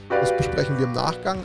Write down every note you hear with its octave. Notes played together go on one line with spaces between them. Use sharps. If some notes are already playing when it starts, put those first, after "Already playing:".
F#4 G4 B4 D5 F5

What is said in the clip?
Das besprechen wir im Nachgang.